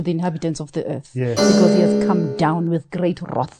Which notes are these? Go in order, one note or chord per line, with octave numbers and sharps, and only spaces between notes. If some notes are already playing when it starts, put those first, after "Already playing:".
C#2 D4 G4 D5